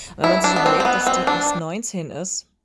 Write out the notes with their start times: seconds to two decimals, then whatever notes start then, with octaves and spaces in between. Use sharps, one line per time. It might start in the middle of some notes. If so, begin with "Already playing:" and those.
0.24 E4
0.44 D4
0.56 B3
0.66 C4
0.80 C4
0.85 B3
1.07 C4
1.27 D4